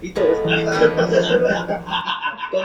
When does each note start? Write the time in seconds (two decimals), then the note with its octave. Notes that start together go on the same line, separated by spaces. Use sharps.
0.15 A2 F3 G#3 B3
0.44 E3
0.72 D#3 F#3 B3 D4
1.00 F3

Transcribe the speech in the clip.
pito, ¿ves cómo está? Todos